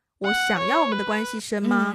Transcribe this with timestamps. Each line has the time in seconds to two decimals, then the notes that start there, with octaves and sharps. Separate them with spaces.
0.25 F#5
0.59 C#5
0.92 B4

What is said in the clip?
我想要我们的关系深吗？